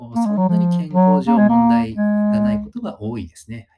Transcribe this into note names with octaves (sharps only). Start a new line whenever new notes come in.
A#3
G#3
F#3
F3
F#3
A#3
G#3
A#3
G#3